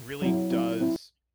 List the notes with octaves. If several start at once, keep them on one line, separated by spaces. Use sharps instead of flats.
F#3 C4 E4
F#3 C4 E4
C4 E4